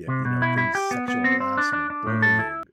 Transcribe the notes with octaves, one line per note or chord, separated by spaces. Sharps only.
C3
B2
E4
E4
G4
B3
B3
C4
C4
D4
D4
D4
A2
A4
E4